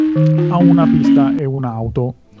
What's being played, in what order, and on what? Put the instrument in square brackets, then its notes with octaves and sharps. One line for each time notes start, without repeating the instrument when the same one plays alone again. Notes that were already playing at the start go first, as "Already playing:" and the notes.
Already playing: [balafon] D#4
D#3
F4
C#4
A#3
C#4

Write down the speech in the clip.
a una pista e un'auto.